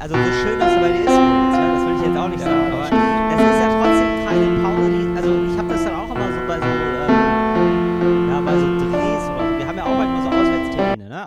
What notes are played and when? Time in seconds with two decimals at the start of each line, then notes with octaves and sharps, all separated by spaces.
0.14 B2
0.61 F4
1.07 C4
1.53 F4
2.00 F3
2.46 E4
2.92 A3
3.38 A3
3.84 E4
4.30 F3
4.77 F3
5.23 F3
5.69 E4
6.15 B2
6.62 B2
7.08 A3
7.55 F3
8.01 F3
8.47 F3
8.93 D4
9.39 E4
9.86 C4
10.32 E4
10.79 G3